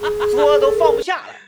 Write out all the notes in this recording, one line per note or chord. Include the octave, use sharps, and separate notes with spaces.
G#4
A4
A#4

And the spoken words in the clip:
桌子都放不下了。